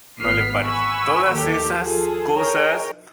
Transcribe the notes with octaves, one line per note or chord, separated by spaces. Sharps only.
G#1 B3 F6 B6 C7
F#5 G#5 B5 C#6 E6
D#2 G4 A4 G5
F3 G#4 A4
G#4 A#4 C#5 G5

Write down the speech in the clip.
no le pares. Todas esas cosas